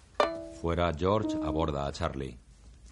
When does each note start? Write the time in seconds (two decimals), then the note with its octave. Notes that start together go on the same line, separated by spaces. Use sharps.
0.20 E3 D5
1.23 D#4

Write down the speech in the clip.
Fuera, George aborda a Charlie.